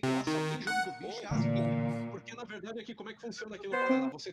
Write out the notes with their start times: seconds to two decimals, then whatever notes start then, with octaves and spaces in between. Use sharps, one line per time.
0.03 C3
0.27 D#3
0.67 F#5
1.31 A#2 D3 E3
3.71 B3 C5
3.89 C4